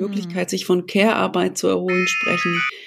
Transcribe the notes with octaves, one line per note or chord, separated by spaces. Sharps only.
E6 A6 A#6 C7 C#7 D#7
D#7 F7
D#6
G#6 B6
F#6 B6 C#7 D7 F#7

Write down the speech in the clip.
Möglichkeit, sich von Care-Arbeit zu erholen, sprechen,